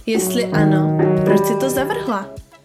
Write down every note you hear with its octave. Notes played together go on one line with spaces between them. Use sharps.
F#3
D#3
F#3
G3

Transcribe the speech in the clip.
Jestli ano, proč si to zavrhla?